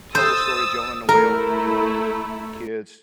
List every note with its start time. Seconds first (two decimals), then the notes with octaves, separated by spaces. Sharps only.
0.15 C5 D#6 E6 A6
1.09 A3 E4 A#4